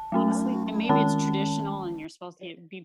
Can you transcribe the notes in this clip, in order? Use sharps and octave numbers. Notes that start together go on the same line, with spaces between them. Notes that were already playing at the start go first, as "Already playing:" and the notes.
Already playing: A5
F#3 A3 C#4
D#3 G#3 C#4 A5